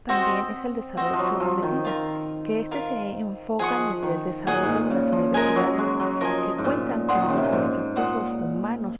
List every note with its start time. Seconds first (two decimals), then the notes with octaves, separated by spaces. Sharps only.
0.09 C4 F#4 C5 D#5
0.97 C4 F#4 C5 D#5
1.13 F3
1.19 F#3
1.40 F3
1.63 D#3
1.85 F4 A#4 F5
2.71 F4 A#4 F5
3.59 F3 G#4 D#5 F#5 C#6
4.02 D#3
4.47 A#2 G#4 D#5 F#5 C#6
4.63 G#2
4.69 A#2
4.90 C#3
5.12 F3
5.34 G#3 A#4 D#5 G#5
5.56 F#3
5.78 G#3
6.00 F#3
6.21 F3 A#4 D#5 G#5
6.58 G#2
6.64 A#2
7.08 A#2 C5 F#5 C6 D#6
7.21 D#3
7.29 C#3
7.37 C3
7.44 A#2
7.52 G#2
7.96 A#2 C5 F#5 C6 D#6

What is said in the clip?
también es el desarrollo a medida, que éste se enfoca en el desarrollo de las universidades que cuentan tanto con los recursos humanos